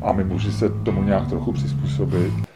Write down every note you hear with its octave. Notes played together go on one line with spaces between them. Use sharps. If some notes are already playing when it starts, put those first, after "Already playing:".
Already playing: D#2 B3
A1 G#2 D#3 G#3
C#2 B2 G3 A#3
D2 C#3 E3 G#3
A1 G#2 E3 G3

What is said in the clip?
a my muži se tomu nějak trochu přizpůsobit.